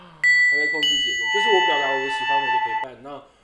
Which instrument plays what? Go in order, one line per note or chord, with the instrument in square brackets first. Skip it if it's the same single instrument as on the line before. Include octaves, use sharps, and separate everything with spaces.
[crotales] B6
F#7
[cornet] A5